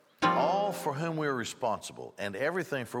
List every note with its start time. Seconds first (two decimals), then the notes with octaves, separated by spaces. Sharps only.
0.22 F3 G3 A#3 C4 F4 C#5